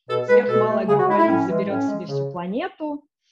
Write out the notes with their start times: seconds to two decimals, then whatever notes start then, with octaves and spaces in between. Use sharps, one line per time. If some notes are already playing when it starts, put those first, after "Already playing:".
0.08 B2 A4
0.27 G#3 B4
0.48 B2 A4
0.68 A3
0.87 C#3 G#4
0.98 F#4
1.07 G#3 E4
1.17 E4
1.27 A2 C#4
1.48 E3 G#3
1.67 A2 C#4
1.88 G#3
2.08 C#3